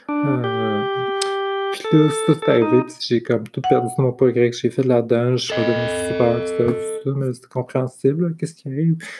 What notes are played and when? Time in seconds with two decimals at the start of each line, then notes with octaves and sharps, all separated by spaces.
0.09 D4
0.44 G4
1.84 A4
2.42 A4
2.62 D#4
3.64 F#5
5.50 A4 D#5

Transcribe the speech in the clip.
Euh, puis là, ça, c'est arrivé, puis j'ai comme tout perdu mon progrès que j'ai fait là-dedans. Je suis redevenu super anxieux, tout ça, mais c'est compréhensible, qu'est-ce qui arrive.